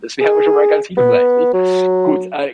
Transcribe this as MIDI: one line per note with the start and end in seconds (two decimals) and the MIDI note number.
0.21 0.79 68
0.97 1.53 59
1.54 2.30 54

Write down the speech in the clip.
Das wäre aber schon mal ganz hilfreich, mhm. nicht? Gut, äh,